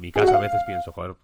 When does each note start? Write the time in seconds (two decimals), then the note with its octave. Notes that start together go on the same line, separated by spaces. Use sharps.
0.16 G#4
0.22 F#4
0.27 F#5
0.33 F5